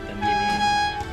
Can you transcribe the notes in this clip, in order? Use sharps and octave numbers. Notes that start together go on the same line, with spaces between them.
G#5
G#5